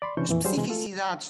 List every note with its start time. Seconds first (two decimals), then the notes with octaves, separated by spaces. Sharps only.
0.02 D5 B5 C6
0.17 C3 E3 C#4 D4 C#6 G6
0.29 F2 A#2 E3
0.45 F#3 G3 G#4 C5
0.57 C3 E3 G#3
0.69 A3 F4 A4